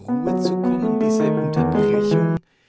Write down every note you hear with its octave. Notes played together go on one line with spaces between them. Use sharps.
B3
F#3
F#3
B3
A3
A3
D#3
D#3
E2
G#3
G#3
E3